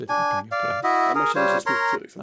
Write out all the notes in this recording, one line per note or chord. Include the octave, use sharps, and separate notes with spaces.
D4 G#5
D5 F5
E4 F#4 D#5 E5
G#4 A#4
G3 F4 C5 C#5
A#4 C#5 A#5 C6